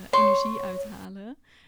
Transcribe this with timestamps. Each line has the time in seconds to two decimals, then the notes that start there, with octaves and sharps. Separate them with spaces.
0.13 C#5 C6 C#6